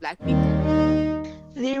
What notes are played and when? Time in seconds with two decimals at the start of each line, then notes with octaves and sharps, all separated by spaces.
0.22 D#2 D#3 G3 C4
0.65 D#4